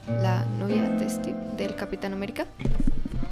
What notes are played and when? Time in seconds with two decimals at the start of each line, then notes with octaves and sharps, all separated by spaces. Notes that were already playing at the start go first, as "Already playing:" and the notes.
0.07 A#2
0.69 F3 A3 B3 C4 D#4
1.61 B3 D4